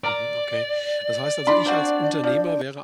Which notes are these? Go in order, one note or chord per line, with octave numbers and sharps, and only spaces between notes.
A#4 D5 A#5
D4 B5 C6 D6
A#3 C4 F#4 C5
F3